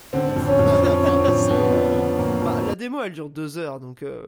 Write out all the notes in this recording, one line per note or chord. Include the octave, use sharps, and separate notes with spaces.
D3 C4
F2
C#4
F2
F3 C#4
D3
C4
F2
F2 B3
F3
D3
F2 A#3
F2